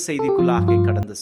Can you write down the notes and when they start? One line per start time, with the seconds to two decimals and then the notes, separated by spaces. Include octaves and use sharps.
0.19 A4
0.28 G4
0.39 F3 F4
0.58 G2
0.68 F4
0.77 G2